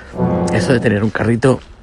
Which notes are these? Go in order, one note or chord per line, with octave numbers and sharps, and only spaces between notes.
F2 G#2 B2 F#3